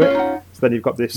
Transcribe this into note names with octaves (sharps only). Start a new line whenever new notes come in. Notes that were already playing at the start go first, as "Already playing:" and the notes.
C#4 D#4 F4 F5 F#5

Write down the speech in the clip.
it. So then you've got this.